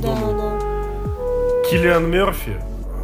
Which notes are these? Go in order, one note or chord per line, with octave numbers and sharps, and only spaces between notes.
G#4
B4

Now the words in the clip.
да, домне. да. Киллиан Мерфи,